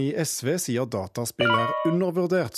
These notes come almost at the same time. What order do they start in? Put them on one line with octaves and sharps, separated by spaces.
D5 F6 B5 C#6 D#5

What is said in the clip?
i SV sier dataspill er undervurdert